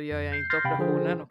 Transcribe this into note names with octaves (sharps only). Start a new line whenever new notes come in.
F2
G6 C7
C6 F6 G6 A6 A#6 C7
C3 F5 G5 B5
D3 F3 F4 G#4 C5